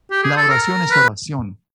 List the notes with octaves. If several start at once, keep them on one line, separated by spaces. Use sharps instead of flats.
G4
G#4
A4
A#4
B4